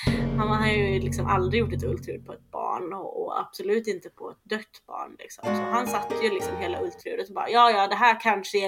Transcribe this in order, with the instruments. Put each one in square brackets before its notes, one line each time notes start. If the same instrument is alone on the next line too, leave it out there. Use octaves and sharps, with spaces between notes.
[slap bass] F1 C#3 A#3
[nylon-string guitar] G#3 F#4 G#4 D5 F5 A5
D#2 A#4 G#5
G4 G#4 A#4 D#5
F2 A#4 G5